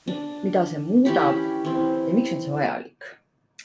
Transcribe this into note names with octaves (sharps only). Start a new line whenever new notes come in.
D4
E3 C#4 G4 B5
E3 C4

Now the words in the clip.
mida see muudab ja miks on see vajalik?